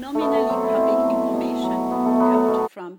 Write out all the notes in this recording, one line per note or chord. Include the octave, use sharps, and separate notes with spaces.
A3
B2 B3
A3
F#3 C4
E4
B2 C4
F#3
B2
F#3
B2 B3
A3
F#3 B3
A3
B2